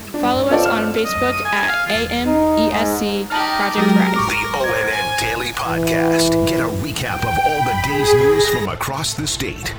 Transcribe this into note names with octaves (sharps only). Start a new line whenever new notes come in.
D4
C4 F4 A4 C#5 D5 F5
F6 E7
D#5
D#6
G#5
F5
F4
D#4
G#2
D#4 G4 A5 F6
F#3 G#3 G4 A#4
C#6 D6 F6
C5 G#6
G#5
E3
G5
B5
G#4
A#6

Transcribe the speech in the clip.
Follow us on Facebook at AMESC Project Rise. The ONN Daily Podcast. Get a recap of all the day's news from across the state.